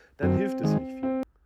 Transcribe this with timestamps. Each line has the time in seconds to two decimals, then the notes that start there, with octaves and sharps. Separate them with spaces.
0.23 F#2 C4
0.63 D#3 G#3
1.03 C4